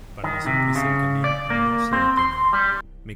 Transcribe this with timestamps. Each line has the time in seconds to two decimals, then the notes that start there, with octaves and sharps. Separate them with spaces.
0.24 D#3
0.46 C3
0.76 C#3
1.24 D5
1.50 A#3
1.93 C4
2.17 C6
2.53 G3